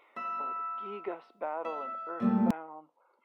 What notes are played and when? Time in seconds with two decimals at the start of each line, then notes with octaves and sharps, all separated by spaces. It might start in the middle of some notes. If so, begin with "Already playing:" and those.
0.16 F5 B5 E6
1.65 E5
2.20 A#2 G3 A3